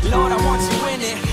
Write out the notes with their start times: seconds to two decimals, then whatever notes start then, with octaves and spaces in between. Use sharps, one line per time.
0.13 F#3 F#4
0.37 F#3
0.59 F#3